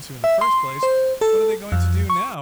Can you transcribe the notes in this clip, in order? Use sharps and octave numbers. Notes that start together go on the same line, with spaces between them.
E5
C6
C5
A4
F2
C#6